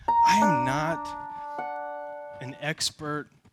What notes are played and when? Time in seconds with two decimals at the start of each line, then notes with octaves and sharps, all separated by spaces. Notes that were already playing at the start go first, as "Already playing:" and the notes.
0.08 A#5
0.42 D4
1.58 F#5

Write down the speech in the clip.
I am not an expert